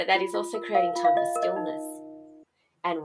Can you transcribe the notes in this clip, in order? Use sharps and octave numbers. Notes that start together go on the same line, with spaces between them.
F4
F4
A#4
A#4 F5
F4
F5
F4 D#5
A#4
D#5
D#4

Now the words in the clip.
of that is also creating time for stillness and